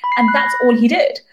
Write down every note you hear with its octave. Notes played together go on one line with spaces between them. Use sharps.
B5
C7
B5
F#6
A#6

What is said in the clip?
And that's all he did.